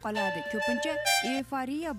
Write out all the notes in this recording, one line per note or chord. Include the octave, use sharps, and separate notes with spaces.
D5 A5
A5
F5 G5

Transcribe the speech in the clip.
qoladi ko'pincha eyforiya